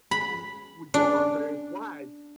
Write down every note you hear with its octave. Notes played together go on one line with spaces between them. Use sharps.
B5
D4